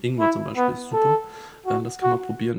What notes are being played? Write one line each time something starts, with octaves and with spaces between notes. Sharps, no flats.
E4
B3
A4
F#4
F#4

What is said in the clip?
Ingwer zum Beispiel ist super. Ähm, das kann man probieren.